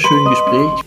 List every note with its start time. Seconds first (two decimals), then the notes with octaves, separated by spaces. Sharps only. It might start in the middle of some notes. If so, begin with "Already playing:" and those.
0.04 B4 C6
0.26 D#5
0.47 C#4